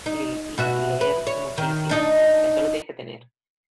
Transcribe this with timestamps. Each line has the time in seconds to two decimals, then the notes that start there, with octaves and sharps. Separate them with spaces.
0.06 D#4
0.58 B2 F#4 E5
1.01 B4
1.27 C#5
1.58 D#3
1.89 D4 D#4 D#5